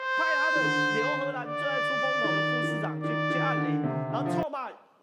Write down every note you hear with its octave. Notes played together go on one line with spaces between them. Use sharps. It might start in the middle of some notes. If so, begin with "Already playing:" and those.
Already playing: C5
D#3
D3
D5
D#3
D#3
D#3 D5
D#3
D3
C3
D3
F3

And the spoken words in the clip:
派他的刘荷兰最爱出风头的副市长去去按铃，然后臭骂